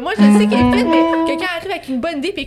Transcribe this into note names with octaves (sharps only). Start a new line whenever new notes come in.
G#3
B3
E4